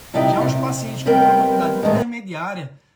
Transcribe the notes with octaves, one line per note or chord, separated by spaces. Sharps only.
C3 G3 D#4 E4 D#5 G5
C3
D#2 G3 B3 C4 A#4 G5
D2 A2 D#3 E3 G#3